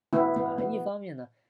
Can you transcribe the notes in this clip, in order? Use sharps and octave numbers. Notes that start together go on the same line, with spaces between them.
B3 E4
B3
B3